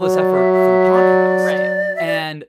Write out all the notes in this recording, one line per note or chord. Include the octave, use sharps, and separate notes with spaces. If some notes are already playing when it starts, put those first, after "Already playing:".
Already playing: F#3
D5
E5
E5
D5
E5
D5